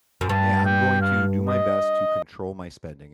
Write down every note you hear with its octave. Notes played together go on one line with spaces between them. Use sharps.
F#2
G2 A5
G5
F5
D#5